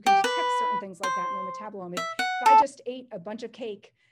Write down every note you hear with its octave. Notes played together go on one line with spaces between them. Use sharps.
G4
B4
C5
E5
F#5
A4